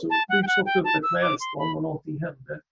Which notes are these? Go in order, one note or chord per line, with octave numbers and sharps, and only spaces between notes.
A5
F#5
G5
F#5
G5
A5
E6
D6
C6
B5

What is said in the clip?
så byggs också upp ett välstånd och någonting händer.